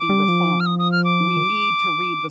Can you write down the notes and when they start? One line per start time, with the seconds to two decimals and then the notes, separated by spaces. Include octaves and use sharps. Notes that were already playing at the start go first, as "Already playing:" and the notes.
Already playing: D6
0.09 G3
0.28 F3
0.60 F6
0.66 D#6
0.79 D#6
0.92 F6
1.04 D6
1.37 D#3